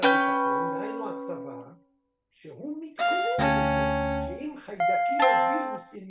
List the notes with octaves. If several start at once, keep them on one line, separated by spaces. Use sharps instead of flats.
C#4 B4 G5 G6
F5
D2 C#4 G5 A5
F5
C4 A5